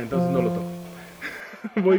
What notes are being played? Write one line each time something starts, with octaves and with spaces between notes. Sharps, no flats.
F3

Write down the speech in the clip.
entonces no lo toco. Voy